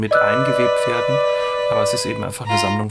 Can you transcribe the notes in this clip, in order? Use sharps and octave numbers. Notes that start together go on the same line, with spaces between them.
B4 D5 D#5 E6 F#6
F4 A#5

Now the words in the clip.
mit eingewebt werden. Aber es ist eben einfach eine Sammlung